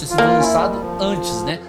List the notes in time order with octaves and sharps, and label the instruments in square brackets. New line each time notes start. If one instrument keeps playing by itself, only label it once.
[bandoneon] F4
[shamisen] A#3
[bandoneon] F4
C#4
E4
G#3
G3
F3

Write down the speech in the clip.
ter sido lançado antes, né?